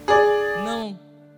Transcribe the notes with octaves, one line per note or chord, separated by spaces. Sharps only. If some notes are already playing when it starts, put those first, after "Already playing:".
G#4 D5